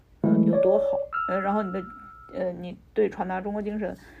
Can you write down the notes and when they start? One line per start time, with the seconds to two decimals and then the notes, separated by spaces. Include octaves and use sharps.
0.24 E3 F#3 G#3 A3 E4
0.53 C#5 D5
1.13 E6 F6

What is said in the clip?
呃有多好，呃，然后你的呃你对传达中国精神